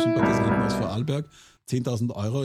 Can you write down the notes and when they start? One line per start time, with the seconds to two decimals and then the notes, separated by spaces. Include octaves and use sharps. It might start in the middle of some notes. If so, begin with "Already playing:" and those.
Already playing: E4
0.19 C2 B2 G3
0.48 C2 B2 G3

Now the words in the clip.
Sympathisanten aus Vorarlberg. 10.000 Euro.